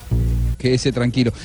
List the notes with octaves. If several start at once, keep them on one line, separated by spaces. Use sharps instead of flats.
A#1